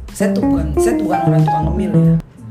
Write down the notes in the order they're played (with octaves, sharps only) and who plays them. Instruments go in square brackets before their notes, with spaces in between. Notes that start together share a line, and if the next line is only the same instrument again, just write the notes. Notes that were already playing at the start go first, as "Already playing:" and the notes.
[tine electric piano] G3
C#4
C#2
F4
D#4
G5
D#3
G#5
C#2
G#3
E3